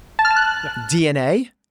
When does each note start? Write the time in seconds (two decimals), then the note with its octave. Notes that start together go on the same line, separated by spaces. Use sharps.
0.19 A5
0.25 F6
0.31 A5
0.36 F#6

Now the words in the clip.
Yeah. DNA,